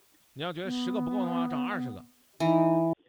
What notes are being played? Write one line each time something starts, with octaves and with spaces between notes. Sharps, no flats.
B3
E3 D#4